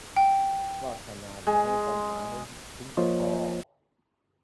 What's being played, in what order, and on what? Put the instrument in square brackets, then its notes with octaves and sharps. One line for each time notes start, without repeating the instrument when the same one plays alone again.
[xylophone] G5
[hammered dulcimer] G#3
[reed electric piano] F3 A#3 F4 C5 C#5 D#5